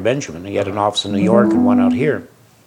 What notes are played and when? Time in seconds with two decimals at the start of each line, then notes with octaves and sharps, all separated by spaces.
1.11 G#3
1.22 F#3
1.33 G#3
1.44 E4
1.55 B3